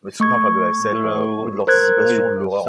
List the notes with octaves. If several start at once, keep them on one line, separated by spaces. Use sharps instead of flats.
A3 C#6 G#6
A#4 C5 F#6 G#6